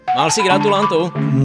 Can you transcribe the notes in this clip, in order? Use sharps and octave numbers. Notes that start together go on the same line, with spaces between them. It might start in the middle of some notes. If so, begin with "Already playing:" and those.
F#5
G#5
A5
B5
D3 G#3 D4 A5 C#6
A5
B5
C#6
B5 D6
D3 A3 C#4